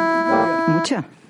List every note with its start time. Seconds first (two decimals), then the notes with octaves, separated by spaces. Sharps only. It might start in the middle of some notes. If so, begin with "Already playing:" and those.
Already playing: E4
0.28 A2 G3 A#3